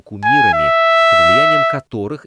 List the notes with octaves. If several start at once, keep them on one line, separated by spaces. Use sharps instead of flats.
G#5
E5